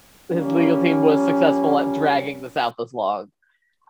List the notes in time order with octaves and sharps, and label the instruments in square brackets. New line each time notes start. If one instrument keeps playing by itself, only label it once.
[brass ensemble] F3 G3 A#3 C#4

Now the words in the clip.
his legal team was successful at dragging this out this long.